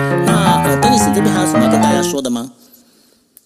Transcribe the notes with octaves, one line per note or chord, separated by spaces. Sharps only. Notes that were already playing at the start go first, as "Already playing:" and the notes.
Already playing: C#3
F3
E2
E2 A5
C#3
G#2 G#5
G#2
D#3
D#3
A2 D#5
E5
A2 F5
A5
F3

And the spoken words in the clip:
那呃，Dennis 你这边还有什么要跟大家说的吗？